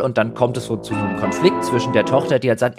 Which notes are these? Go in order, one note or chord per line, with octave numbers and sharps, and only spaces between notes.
A1
F1 G#2 C#4 A5 D#6 E6
F2 G#3 C4 E5 B5
A2
F#2 E3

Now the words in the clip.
Und dann kommt es so zu so einem Konflikt zwischen der Tochter, die halt sagt,